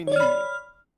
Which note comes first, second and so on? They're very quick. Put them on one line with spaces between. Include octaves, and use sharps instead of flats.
C#5 D5 F6 B5